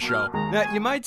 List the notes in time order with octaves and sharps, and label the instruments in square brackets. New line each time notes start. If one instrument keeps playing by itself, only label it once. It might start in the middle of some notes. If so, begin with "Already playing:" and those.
Already playing: [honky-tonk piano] B1 B2 A#3
[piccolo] F6
[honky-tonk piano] D#2 D#3 G#3 [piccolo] A#5
[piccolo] G#5